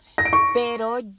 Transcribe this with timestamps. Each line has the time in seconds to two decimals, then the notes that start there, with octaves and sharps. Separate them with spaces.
0.18 A#6
0.25 D7
0.33 C#6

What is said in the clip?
pero